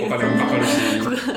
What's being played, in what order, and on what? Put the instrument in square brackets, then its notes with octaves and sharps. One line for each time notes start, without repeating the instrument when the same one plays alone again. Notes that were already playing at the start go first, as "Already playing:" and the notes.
[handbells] A3 A6 B6 [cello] C4 D4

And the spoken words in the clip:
お金もかかるし。